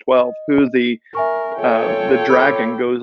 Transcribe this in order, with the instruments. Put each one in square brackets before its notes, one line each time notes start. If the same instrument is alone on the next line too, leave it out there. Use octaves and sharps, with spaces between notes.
[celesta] D#5
[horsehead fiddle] A#4 [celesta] E5 G#5 C#6
[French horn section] A#2 F4 C#5 [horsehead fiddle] A4 G5
[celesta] B5 D6 E6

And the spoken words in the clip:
12, who the uh, the dragon goes